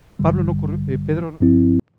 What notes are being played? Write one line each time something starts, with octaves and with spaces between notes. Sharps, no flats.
A1 G2 D3 G3
G1 G2 F3 C4 E4